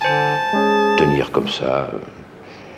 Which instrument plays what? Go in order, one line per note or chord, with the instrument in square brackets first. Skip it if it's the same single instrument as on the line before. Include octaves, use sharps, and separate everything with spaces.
[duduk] D3 [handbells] C5 G#5 [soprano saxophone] A5
[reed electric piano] G#3 C#4 [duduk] G#4
[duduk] G#3